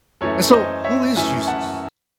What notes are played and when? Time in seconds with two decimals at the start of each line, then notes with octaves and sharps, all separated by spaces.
0.21 F#2 E3 A3 A4 C#5
0.52 C5 D#5
0.84 C#5 E5
1.16 F#2 E3 A3 E5 G#5
1.47 F#5 A5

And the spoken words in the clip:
And so, who is Jesus?